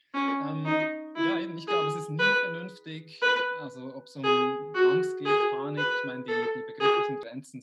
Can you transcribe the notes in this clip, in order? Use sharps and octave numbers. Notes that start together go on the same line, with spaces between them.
C#4
D#4
E4
G#4
B4
B4
G#4
F#4
G#4
B4
A4
G#4